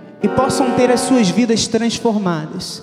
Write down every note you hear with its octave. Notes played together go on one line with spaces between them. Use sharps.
F#3 A3 C4 F#4 G4 A#4